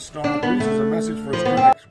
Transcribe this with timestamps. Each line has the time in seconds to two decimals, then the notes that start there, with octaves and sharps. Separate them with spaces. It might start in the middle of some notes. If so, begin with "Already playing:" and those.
0.24 D4
0.43 B3
0.60 A3
1.33 F3
1.45 B3
1.57 C4